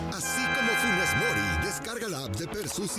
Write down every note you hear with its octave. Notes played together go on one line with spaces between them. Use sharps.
C#4 G#4 C5 F5 G5